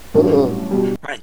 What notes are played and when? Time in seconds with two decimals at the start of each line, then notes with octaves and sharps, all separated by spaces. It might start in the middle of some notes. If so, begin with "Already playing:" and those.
0.14 A1 G2 F#3 D4
0.71 B2 G3